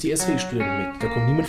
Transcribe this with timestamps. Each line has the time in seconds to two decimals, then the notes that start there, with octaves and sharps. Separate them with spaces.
0.20 F#3
0.60 C#4
1.01 A#3